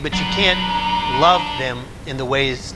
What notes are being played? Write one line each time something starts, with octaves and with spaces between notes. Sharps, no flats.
F#3 D4 B4 A#5